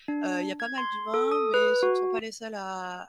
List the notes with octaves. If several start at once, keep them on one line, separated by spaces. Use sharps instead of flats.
D4
G#6
C6
A4
D#6
B4
F#4